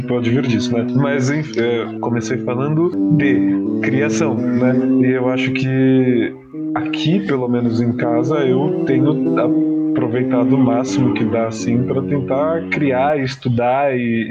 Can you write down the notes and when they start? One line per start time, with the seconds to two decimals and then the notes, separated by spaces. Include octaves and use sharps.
0.03 B2
1.47 A2
2.92 G2
3.64 A2
4.00 A2
4.36 B2
4.73 C3
5.09 C3
6.53 D#3
7.26 B2
7.98 D#3
8.21 E3
8.46 F#3
8.70 E3
8.88 D#3
9.06 C3
9.25 E3
9.43 D#3
10.15 C3
10.87 G2
11.04 G2
11.11 A2
11.35 A2
11.59 F#2
12.32 F#2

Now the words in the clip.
pode vir disso, né? Mas enfim, é, comecei falando de criação, né? E eu acho que aqui, pelo menos em casa, eu tenho aproveitado o máximo que dá assim para tentar criar, estudar e,